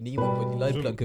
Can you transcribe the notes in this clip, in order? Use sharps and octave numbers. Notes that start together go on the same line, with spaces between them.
B2 G3 B4